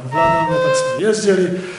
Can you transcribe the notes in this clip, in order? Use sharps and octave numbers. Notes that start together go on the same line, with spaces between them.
E5 A#5
C5